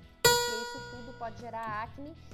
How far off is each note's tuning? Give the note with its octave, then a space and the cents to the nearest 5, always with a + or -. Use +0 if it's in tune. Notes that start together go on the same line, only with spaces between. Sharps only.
B4 -45